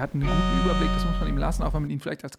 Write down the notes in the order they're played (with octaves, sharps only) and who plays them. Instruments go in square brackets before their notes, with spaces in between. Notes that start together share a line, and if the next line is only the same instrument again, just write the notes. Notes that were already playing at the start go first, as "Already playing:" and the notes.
[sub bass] F1 [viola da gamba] F#3 D#5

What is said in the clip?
hat einen guten Überblick, das muss man ihm lassen, auch wenn man ihn vielleicht als